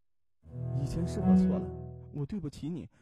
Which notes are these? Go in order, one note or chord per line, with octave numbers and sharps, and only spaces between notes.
E2 B2
F#3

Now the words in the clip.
以前是我错了，我对不起你。